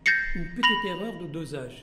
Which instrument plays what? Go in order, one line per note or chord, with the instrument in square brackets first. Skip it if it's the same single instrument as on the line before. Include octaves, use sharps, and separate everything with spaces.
[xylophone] G6 A6 A#6 C7 C#7
B5 A#6 F7 F#7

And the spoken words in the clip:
une petite erreur de dosage.